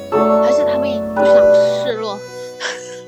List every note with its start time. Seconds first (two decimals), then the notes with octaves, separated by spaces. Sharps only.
0.12 F#3 A3 D4 A4
1.16 G3 D4 B4